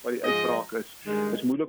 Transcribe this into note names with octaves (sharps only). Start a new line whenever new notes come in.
G#2 F3 G#3 D#5
G2 D#3 G#3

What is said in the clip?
waar die uitbraak is, is moeilik